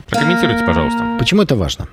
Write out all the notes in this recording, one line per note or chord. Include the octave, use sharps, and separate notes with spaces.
A#3 A#4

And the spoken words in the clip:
Прокомментируйте, пожалуйста. Почему это важно?